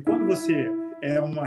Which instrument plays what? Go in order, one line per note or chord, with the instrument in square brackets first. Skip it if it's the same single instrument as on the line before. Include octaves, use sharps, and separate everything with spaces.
[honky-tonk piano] E4